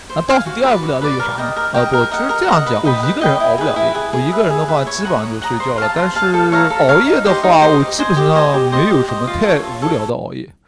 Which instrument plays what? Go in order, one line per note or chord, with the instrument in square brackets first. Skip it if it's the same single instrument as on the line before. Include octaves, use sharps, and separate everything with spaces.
[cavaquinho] C5
F5 G#5
F#4
B4 D5
F#4
B4 D5
A#4
D#5 G5
A#4
D#5 G5
A#4
D#5 F#5
A#4
D#5 F#5
B4
D#5 G5 B5
B4
D#5 G5 B5
E4
G#4 B4
E4
G#4 B4
G#4
B4 E5
G#4
B4 E5
C#5
F#5 A#5 D#6
C#5
F#5 A#5 D#6
C5
F5 A5
C5
F5 A5
A4
C#5 F5 A#5
A4
C#5 F5 A#5
D#4
G4 C5 D#5
D#4
G4 C5 D#5
G4
C5 D#5 G#5
G4
C5 D#5 G#5
G4
C5 D#5
G4
C5 D#5
F4
A4 C#5
F4
A4 C#5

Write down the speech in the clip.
那倒数第二无聊的有啥吗？呃，不，其实这样讲，我一个人熬不了夜。我一个人的话，基本上就睡觉了。但是熬夜的话，我基本上没有什么太无聊的熬夜。